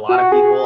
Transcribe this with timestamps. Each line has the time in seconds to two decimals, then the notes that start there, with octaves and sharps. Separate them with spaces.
0.09 F#4
0.32 G#4